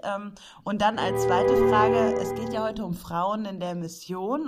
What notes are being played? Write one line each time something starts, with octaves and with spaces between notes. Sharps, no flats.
D#2 A#2 G4 G#4 B4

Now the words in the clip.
Ähm, und dann als zweite Frage, es geht ja heute um Frauen in der Mission